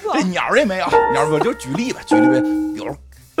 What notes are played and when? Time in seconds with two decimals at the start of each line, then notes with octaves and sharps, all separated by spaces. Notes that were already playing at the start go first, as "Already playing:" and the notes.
0.92 A#4 A5
2.11 D#4 C5 G#5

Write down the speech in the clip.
这鸟儿也没有，鸟儿我就举例吧，举例呗，比如